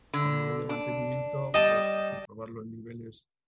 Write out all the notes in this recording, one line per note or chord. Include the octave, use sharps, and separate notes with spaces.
D3
D4
G3 D#5 A5